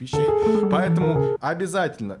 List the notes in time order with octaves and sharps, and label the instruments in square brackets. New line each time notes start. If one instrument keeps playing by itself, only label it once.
[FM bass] D3 [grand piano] A4
[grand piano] G#4
[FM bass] A3 [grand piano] A4
[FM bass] G#3
G3
F#3
E3
[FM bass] D#3 [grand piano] A#4
[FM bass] C#3 [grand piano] G#4